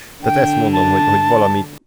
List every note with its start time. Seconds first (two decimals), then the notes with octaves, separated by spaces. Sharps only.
0.24 D3 D4 G5
0.73 A5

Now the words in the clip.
Tehát ezt mondom, hogy, hogy valami